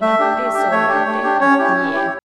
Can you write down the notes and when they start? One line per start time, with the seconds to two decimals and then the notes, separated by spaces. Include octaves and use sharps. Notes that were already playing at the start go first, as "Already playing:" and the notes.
0.02 A3 E5
0.19 D4 G4
0.37 A3
0.54 D4 G4
0.72 A3 C#5
0.89 D4 G4
1.06 A3
1.24 D4 G4
1.41 C#4 C#5
1.59 E4 G4
1.76 C#4
1.93 E4 G4